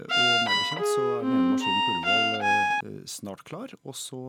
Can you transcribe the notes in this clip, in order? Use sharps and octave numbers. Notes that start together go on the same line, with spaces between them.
F5
B5
G#4
C4
A#5
F5
G#5